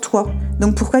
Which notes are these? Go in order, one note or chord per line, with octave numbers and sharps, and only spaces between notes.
C#2 G3